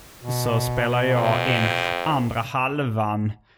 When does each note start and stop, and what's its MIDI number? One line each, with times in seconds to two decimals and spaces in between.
0.23 1.95 47
1.12 2.31 41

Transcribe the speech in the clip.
så spelar jag in andra halvan